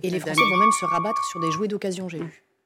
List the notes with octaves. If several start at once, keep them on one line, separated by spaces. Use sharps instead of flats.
C#6 D6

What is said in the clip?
Et les Français vont même se rabattre sur des jouets d'occasion, j'ai vu,